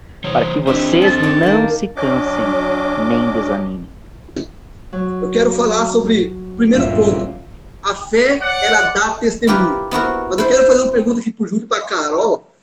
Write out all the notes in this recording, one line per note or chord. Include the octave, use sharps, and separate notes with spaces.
E3 C5 C#5
C4 D4 E4 G4 C5 D#5
A4 A5
D4 C#5 G5
D#3 A#3
F#3 C#4 D4 D#5 D6
F#3
A#1 G2 C#4 F4 E5
C#5 D5 F#5
E4 F4 G4 A#4 B4
B3 E4 F#4 A#4
E4 C5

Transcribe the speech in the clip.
para que vocês não se cansem nem desanimem. Eu quero falar sobre o primeiro ponto. A fé, ela dá testemunho. Mas eu quero fazer uma pergunta aqui para o Júlio e para a Carol.